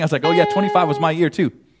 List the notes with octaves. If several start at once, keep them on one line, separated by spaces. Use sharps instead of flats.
G#4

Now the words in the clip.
I was like, oh, yeah, 25 was my year too.